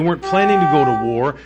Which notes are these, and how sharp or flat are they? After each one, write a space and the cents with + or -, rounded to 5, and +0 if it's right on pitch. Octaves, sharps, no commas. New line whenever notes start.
G4 -15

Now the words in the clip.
weren't planning to go to war.